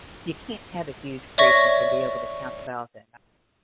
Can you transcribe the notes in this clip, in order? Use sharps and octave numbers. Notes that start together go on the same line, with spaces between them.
C#5 D5 E5 C#6 A#6